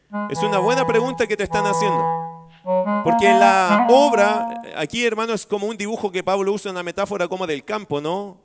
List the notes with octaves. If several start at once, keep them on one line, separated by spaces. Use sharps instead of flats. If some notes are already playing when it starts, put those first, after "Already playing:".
G#3
E3
E3
F#3
G#3
A#3
A#3
A#3
G#3
B3
A#3